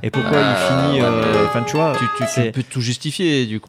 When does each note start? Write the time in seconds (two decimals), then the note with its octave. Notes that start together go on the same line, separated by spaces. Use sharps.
0.14 A3
0.33 F#3
0.61 C#5
0.79 B3
1.00 D4
1.22 A#2
1.33 G#4
1.75 A5
1.94 G#4
2.21 E5